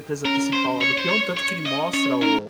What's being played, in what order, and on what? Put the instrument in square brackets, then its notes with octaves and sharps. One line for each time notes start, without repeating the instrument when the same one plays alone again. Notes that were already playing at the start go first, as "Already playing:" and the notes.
[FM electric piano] C#4 [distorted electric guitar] A#4
[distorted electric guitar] C5
C#5
C5
C#5
C#5
D#5
[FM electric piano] C#4 [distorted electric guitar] C#5
[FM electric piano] D#4 [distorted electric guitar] A#4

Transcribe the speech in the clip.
empresa principal lá do peão, tanto que ele mostra o